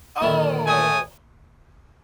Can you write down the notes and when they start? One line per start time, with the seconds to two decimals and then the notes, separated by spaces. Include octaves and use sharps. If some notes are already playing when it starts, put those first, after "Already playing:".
0.21 A#2 D3 D#3
0.67 A3 G#5 D#6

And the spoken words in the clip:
oh!